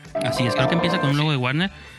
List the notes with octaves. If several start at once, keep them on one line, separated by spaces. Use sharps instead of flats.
D2 D3 G3 E5
E5
C5
D5
F2 E3 A#3 E5
D5
C5
C5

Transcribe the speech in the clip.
Así es, creo que empieza con un logo de Warner.